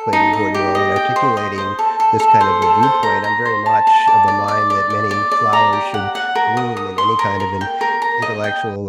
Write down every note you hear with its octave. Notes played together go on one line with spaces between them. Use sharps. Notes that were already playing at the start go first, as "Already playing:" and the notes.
Already playing: A4
D#4
D#5
G4
D#5
G5
C5
D#5
C5
A4
A4
A4
C5
A4
C5
A#5
A#5
C5
A5
A5
D5
D5
D5
D5
D5
D5
D5
A#5
G4
F#5
F#5
A#4
D#6
D#6
C6
A#4
A#4
G5
A#4
A#5
D#5
G5